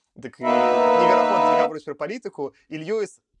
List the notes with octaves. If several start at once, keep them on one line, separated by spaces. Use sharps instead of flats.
A#3 B3 D#4 B4 E5